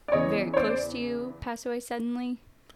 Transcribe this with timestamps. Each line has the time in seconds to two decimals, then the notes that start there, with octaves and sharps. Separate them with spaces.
0.08 D5
0.12 E2 C#3 E3 C#5 D#5
0.54 C#5
0.57 C5 D5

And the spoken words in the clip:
very close to you pass away suddenly?